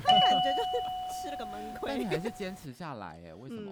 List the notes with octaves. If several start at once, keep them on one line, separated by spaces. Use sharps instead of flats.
F#5 F#7